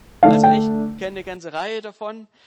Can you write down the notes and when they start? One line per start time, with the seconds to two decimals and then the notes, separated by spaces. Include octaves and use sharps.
0.23 D3 A3 D4 F5
0.44 G5